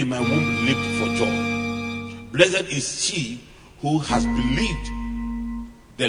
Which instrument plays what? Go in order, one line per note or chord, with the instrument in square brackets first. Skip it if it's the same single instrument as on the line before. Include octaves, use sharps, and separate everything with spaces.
[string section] G1 A#3 G#5 D6 D#6
[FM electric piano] G1 A#3 A#5 C6 B6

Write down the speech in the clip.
in my womb leaped for joy. Blessed is she who has believed the